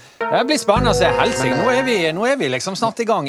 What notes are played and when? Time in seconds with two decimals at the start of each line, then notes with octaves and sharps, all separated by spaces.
0.21 A3 A#4
0.76 G#1 B2
1.05 G#4 C5 A#5